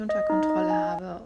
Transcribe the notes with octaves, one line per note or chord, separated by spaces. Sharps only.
D#5
D#4
D#5
G#5